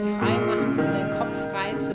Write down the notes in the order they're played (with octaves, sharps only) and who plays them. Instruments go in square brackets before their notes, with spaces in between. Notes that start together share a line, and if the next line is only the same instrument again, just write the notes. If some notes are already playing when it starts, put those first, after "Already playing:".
Already playing: [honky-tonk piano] G#3
A#2
C#3
D#3
C#3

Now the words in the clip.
frei machen und den Kopf frei zu